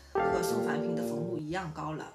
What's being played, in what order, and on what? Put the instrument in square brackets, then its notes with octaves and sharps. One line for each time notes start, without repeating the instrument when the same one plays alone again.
[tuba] E1 [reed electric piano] G4 A4 F5
[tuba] A#2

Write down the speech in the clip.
和宋凡平的坟墓一样高了。